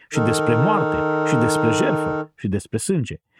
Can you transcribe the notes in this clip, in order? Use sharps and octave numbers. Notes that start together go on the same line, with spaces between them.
D#3 D#4 A4 A#4